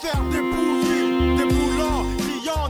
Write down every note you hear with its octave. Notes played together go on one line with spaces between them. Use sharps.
C4 F4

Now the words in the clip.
faire débouiller. Déboulant, criant,